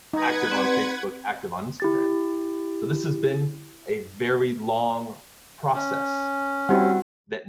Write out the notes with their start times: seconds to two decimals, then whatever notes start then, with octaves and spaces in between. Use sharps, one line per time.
0.13 D#4 B4 F#5 G#6
0.51 C4 G4 D5
1.80 E4 G4 A6
5.74 C#4
6.69 G3 C4 E4 F#4 G4 F#5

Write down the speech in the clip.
active on Facebook, active on Instagram. So this has been a very long process that